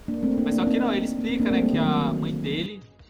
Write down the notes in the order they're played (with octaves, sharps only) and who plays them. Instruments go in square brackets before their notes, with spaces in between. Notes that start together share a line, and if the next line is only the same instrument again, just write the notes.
[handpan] A#3 D4
A3 C4
A#3 D4
A#3 D4
C4 D#4
A#3
C4
A#3 D4
A3 C4
G3 A#3
D#3
F#3